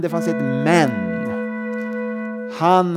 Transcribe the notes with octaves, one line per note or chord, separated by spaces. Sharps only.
A3 B4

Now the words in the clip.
det fanns ett men. Han